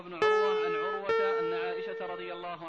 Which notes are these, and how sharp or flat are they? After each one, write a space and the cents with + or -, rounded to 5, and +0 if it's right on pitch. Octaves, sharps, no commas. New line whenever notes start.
A4 -45
A4 +45